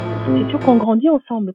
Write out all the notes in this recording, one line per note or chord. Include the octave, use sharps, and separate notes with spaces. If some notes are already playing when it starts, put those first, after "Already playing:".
Already playing: A1 A2 F3 A3
C3
F3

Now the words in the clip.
c'est sûr qu'on grandit ensemble.